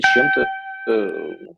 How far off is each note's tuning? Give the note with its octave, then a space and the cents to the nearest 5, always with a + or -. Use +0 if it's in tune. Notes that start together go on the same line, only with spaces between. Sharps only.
G5 -25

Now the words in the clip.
чем-то э,